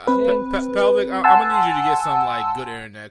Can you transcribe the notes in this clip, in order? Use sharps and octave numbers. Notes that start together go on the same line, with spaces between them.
C4 B4
F#5 G#5 A5 C6 E6